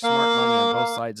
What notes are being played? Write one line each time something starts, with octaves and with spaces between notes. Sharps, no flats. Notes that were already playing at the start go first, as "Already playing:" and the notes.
A#3 F5